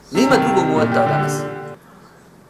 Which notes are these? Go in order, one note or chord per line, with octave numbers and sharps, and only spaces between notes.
C3
D#3
C3
G3
A#2
G4
D3